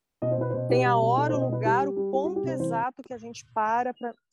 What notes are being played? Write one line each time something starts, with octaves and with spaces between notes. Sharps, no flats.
B2 D#5
C5
B2 B4
B2 C5
B2 G4
G3
B2
B2 A4
B2 C5
D#5
B2 B4
G3 G4
G3
G3
G3 G4
G3 F#4
G4
C3 C5
E3 C5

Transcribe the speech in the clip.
tem a hora, o lugar, o ponto exato que a gente para para.